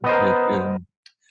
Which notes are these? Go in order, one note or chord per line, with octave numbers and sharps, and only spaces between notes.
B3 A#4 C5 D#5